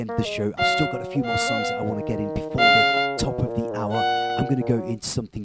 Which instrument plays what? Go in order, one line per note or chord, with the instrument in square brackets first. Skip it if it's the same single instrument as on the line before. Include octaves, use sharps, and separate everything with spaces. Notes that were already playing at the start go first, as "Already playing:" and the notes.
[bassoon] A#3
G#3
[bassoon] F#3 [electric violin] F5
[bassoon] F#3
B3
[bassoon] A#3 [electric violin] F5
[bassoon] C#4
B3
D#3
D#3
[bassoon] C#3 [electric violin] F5
[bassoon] C#3
A#2
B2
A#2
G#2
[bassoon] A#2 [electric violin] F#5
[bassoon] A#2
F#3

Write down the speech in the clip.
end of the show. I've still got a few more songs that I want to get in before the top of the hour. I'm going to go into something